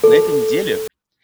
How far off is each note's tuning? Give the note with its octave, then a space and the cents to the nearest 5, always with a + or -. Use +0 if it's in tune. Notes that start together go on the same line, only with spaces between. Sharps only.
A4 -10